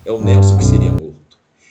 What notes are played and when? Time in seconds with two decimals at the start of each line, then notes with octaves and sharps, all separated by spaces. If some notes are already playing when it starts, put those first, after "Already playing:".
0.21 G2
0.58 B1 F#2